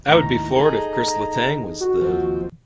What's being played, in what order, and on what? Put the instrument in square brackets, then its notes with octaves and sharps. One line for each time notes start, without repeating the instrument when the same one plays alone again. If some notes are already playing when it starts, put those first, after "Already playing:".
[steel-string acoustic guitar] D#2 A2 D#3 [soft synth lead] A#5
[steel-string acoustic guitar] D#4 G#4 A4
[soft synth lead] F#4
[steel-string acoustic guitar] D#2 F3 C4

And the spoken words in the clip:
I would be floored if Chris Letang was the